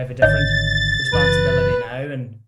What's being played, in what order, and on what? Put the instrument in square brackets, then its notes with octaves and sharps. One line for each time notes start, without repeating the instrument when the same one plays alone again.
[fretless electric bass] G#1 D3 [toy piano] C#5 D#5 [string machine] A6
[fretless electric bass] F#1 E3 [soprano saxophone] B4